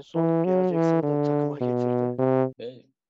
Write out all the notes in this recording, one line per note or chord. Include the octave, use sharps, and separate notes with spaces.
E3
F#3
E3
D3
B2
C3